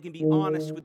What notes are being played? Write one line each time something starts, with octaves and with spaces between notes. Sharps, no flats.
D#3